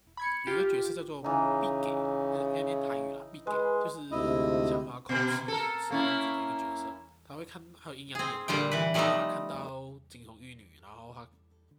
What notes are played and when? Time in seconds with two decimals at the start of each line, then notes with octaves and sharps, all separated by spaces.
0.17 B5 G#6 C#7
0.47 F4 G4
1.24 C#3 E3 D#4
3.47 G#3 B4
4.12 D2 G#2 C3 E4 D#5
5.09 B2
5.48 A4 A#4
5.90 A#3 C#4 E4
8.15 C4 G#4
8.48 A#2 D3 G3 F4 G5
8.71 E3 B4
8.94 F3 G3 A3 B3 C4 D#4